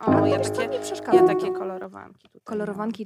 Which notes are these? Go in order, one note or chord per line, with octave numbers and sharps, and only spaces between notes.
G#1
F#4